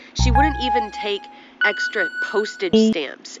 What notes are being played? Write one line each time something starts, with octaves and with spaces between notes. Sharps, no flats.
B1
G#5
F#6
A3